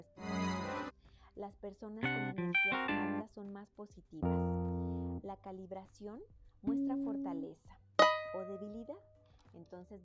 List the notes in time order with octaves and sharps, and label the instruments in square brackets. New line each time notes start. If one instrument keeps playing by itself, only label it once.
[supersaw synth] F#2 F#3 G#3 B5 D#6 C7
C4 D4 B4
[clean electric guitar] C3 D4 F#5
F3
G5
C4 F#4 A#4
G2 G#3 D4 F4 G4 A5
[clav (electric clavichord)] F2 A#4
[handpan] C#4
[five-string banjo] D#5 B5